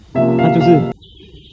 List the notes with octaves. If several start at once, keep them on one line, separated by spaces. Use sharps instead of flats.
C3 F3 A#3 C#4 E5
F5
F5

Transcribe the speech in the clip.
它就是。